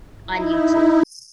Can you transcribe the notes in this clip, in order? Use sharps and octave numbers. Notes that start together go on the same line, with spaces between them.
D#4 E4